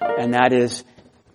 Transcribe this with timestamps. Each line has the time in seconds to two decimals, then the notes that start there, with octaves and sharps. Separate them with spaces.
0.01 F5
0.05 D5
0.09 A#4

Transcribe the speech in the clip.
and that is